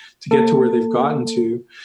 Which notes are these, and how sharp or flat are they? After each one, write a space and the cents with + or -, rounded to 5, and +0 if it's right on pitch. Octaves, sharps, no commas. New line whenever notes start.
A#3 -10 A4 +25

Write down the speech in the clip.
to get to where they've gotten to.